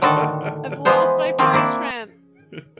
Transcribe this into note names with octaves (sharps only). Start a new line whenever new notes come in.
A2 D3 D#3 F#4 A4
E3 F3 G#3 B3 C5
D#3 F3 A#3 C4
A#3 D4 E4